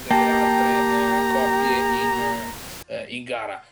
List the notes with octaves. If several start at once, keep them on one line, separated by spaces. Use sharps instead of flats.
A#3 G4 G5 A5 A#5